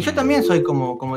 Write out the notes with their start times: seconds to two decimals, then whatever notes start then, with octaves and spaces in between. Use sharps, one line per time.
0.20 A4
0.31 A4
0.41 F4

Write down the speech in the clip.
yo Mm. también soy como, como